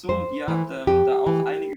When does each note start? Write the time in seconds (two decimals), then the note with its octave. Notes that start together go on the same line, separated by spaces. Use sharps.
0.09 F2 C5
0.48 E3 A3
0.87 F2 G4
1.26 E3 A3